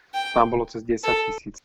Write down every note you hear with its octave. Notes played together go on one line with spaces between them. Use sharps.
G5
A4